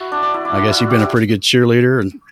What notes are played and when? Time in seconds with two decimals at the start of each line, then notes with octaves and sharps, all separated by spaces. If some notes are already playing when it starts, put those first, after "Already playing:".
Already playing: E4 F#4
0.12 D4
0.23 D4
0.34 E4
0.45 E4
0.56 F#4
0.68 E4
0.79 F#4
0.90 G4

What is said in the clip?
I guess you've been a pretty good cheerleader and,